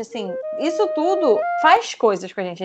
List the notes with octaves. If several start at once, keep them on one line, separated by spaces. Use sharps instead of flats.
A#4
C5
D#5
D#5
F5